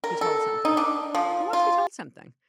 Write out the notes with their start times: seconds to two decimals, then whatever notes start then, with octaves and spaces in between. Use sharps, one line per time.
0.04 A#4
0.21 A4
0.65 D#4
0.77 D4
1.15 F3
1.53 F4